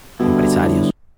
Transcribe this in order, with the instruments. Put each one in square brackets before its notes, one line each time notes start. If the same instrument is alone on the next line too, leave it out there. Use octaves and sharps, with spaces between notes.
[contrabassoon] B2 [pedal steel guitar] D3 G3 B3 E4
[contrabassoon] A2